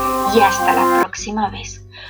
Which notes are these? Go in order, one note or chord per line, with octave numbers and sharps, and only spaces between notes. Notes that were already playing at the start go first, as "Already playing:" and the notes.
Already playing: C4 G4
G5 C6
C4 F4 G5 C6